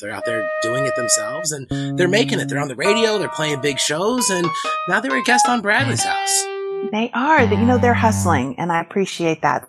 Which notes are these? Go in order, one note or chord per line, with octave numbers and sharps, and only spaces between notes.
D#5
C#3
D#5 E5 A#5 D6 F#6 D7
B4
C#6
D#5
C5
G#5
E5
A#2
G4
G2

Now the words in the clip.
They're out there doing it themselves, and they're making it. They're on the radio, they're playing big shows, and now they're a guest on Bradley's house. They are you know, they're hustling and I appreciate that.